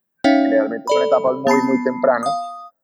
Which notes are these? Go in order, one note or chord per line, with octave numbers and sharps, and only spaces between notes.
C#4 D#4 C#5 E5 F5 G5
A4 D5 B5
B3 A5 B5 C7
F5 D#6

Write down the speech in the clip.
generalmente son etapas muy, muy tempranas,